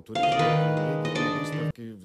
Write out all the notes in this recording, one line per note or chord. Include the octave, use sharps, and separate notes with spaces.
F5
D#5
D5
D#3 B4
G#3
D#5
D4 D5
D#3